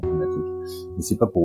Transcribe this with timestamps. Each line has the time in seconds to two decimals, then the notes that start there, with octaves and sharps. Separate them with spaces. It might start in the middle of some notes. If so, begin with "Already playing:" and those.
0.03 F2 F#4